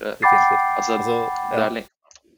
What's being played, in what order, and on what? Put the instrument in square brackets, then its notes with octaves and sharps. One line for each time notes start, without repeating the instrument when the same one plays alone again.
[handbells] F#5 G5 B5 D6 A6 C7